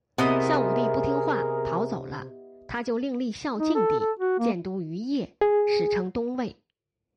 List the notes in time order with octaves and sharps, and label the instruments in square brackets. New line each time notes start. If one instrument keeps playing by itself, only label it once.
[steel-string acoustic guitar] C3 [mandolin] B3 E4 D#5 [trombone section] G#4 A#4
[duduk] D#4
A4
A4
F#4
A#3
[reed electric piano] G#4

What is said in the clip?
孝武帝不听话逃走了，他就另立孝敬帝，建都于邺，史称东魏。